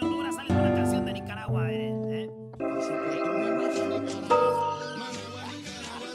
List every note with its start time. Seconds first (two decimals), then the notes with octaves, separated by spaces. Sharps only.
0.02 E4 E5
0.49 D2 G2 B2 G3 F4 E5
1.48 B2 A3
2.60 C#4 E4 G4 C5 D#5 E5
4.30 A#4 B4 D5 A#5 D#6